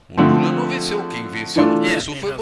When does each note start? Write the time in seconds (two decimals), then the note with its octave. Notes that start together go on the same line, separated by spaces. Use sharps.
0.17 D3 F3 A3 C4
1.56 E3 A3 D4 F4 A4